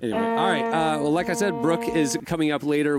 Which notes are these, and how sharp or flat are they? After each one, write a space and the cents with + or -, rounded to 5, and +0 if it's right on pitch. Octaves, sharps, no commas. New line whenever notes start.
A#3 -30
A#3 +0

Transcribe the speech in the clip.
Anyway, all right. Uh, well, like I said, Brooke is coming up later.